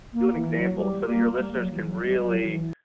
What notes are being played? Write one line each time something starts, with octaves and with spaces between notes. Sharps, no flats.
A#3
E3
F#3
G3
A#3
G3
F#3
E3
F#3
G3
F#3
E3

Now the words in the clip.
do an example so that your listeners can really